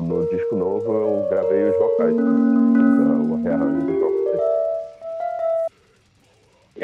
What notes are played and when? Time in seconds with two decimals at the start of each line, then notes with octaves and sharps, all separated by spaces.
0.10 A#4
0.85 C#5
1.05 D5
1.23 C#5
1.43 A#4
1.61 C#5
1.75 A#4
1.80 A4
1.99 A#3
2.18 C#4
2.27 A#3
2.37 C#4
2.56 A#3
2.75 C#4
2.93 A#3
3.50 C#4
3.63 E4
3.75 F4
3.88 G4
4.01 A4
4.13 A#4
4.26 D5
4.39 E5
5.02 E5
5.20 F5
5.39 E5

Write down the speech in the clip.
no disco novo eu gravei os vocais também, a- o rearranjo dos vocais. E